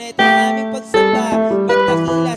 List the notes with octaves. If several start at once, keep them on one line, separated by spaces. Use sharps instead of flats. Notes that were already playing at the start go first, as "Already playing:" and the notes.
A3 G4
G3 A4
A3
A3
G3
G3 B4
E3
E3